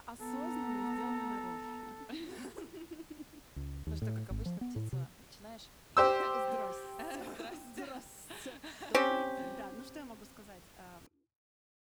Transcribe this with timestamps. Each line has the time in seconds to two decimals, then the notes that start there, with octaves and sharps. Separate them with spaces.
0.21 B3 A4 A#5
3.56 C#2
3.87 D#2
4.02 A2
4.31 G#1
4.46 F3
4.61 B3
4.76 A2
4.93 C3
5.97 G4 C5 E6
8.95 C4 C#4 G4